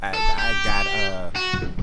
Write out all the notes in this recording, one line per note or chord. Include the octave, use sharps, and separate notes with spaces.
A4
G4
F#4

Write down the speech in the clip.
I, got uh